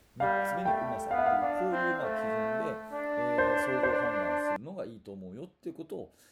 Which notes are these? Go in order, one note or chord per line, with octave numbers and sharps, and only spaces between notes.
G3 F5
A3 G5
B3 F5
E5
F5
D4
C4
A3
D4
C5
C5